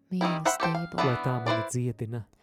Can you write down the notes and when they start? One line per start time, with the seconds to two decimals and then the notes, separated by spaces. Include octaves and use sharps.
0.21 D#3 G3 C4 E4
0.45 C5 E5 F#5 G5 B5
0.60 G4 A4 C5 G5
0.75 F5
0.98 E3 B3 D4 B4 E5
1.46 E4 B4 C5 D5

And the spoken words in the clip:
mīlestību, lai tā mani dziedina,